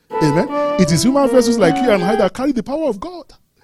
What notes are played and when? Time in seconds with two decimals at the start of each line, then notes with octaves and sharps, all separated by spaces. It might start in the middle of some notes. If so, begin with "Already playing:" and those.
0.12 A4 B4
0.49 D4 D5
0.86 E4
1.22 A#3 A#4
1.60 C#4 F#5
1.96 G#4 G5